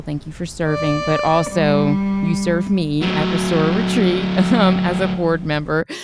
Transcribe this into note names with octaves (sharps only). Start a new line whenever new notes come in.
D5
G3
F#3 A3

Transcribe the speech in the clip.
Thank you for serving, but also you serve me at Restore Retreat um, as a board member.